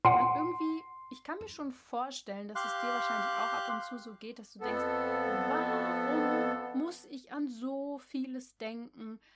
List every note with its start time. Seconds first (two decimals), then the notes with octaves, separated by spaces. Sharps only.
0.05 A#2 F#5 C6
2.55 G4 F5 C6 F#6
4.61 F2 B3 A4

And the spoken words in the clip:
Ja, und irgendwie ich kann mir schon vorstellen, dass es dir wahrscheinlich auch ab und zu so geht, dass du denkst, warum muss ich an so vieles denken?